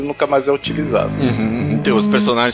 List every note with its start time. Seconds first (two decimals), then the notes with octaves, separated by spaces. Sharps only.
0.66 A1
0.91 G#1
1.41 F#1
1.60 D3
1.85 G#3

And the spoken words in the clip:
e nunca mais é utilizado. Uhum, uhum. Tem- Os personagens